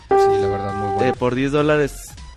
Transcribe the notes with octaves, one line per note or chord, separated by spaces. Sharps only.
G4